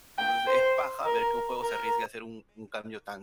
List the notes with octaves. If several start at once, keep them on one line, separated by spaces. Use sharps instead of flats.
G5
C5
A#4
A#4